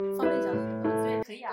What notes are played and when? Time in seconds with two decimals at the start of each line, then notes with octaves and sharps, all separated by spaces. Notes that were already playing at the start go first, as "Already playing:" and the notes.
Already playing: G3
0.22 E4 B4 E5
0.53 A2
0.84 A3 E4